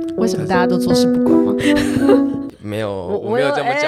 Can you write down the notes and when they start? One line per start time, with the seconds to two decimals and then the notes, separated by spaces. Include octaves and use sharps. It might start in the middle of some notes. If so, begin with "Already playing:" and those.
Already playing: E4
0.18 F#3
0.54 B3
0.90 B3
1.26 E4 G4
1.64 B3 D4
1.95 C4
1.99 C#4 E4